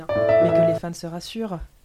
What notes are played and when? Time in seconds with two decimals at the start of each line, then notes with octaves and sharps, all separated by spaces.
0.09 D5
0.15 A2
0.29 E5
0.42 E3
0.49 E5